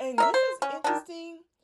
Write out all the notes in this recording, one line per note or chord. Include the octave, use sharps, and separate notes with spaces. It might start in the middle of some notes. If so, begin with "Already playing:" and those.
A#4 D#5 E5
C5
C#4
D#3 D4